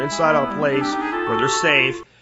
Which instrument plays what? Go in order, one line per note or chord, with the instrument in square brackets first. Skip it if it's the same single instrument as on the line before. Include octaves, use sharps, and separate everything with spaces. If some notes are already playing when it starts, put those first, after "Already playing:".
Already playing: [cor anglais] E4
[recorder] G#3
B3
A#3
B3
G3
C4
[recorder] D4 [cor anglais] A4
[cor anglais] G4
[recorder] D#4 [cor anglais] G4
[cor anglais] G#4
[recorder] F4 [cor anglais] A4
[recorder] F#4
G4
F#4
F4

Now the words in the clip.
inside a place where they're safe,